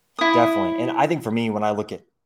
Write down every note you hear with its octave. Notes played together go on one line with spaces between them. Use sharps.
E4 D#6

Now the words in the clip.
definitely. And I think for me, when I look at